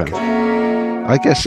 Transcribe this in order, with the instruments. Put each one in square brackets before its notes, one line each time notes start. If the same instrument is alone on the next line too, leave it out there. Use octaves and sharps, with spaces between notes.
[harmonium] F2 [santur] F#3 [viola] A#3 C#4 [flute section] E5
[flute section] F#5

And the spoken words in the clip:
okay. I guess